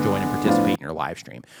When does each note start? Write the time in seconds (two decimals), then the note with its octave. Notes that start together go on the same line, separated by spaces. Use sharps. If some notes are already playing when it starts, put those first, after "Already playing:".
Already playing: D3 G#3 B3
0.44 A2 F3 B3 D4 F4